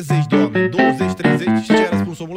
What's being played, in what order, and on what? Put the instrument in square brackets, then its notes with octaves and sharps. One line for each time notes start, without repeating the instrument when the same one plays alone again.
[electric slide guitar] D3
G3 D4 A4
F#3
A3 C4 G4
F#2
D3 F#3 A#3 D4
A2
A3 D#4 A4
G2